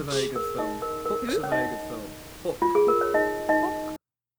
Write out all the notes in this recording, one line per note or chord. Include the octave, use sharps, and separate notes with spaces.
G#4
A#4
D#4 D#5
A#4
A#4
C#5
A#4
C#4 C#5
D#4 D#5
F4
G#4
A#4
C#5
D#4 D#5
D#4 D#5